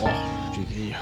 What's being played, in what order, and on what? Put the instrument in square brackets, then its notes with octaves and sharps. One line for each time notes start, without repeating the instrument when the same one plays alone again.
[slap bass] F#2 A#2 A3 [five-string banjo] D#3 A#3 [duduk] C#4 [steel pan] A5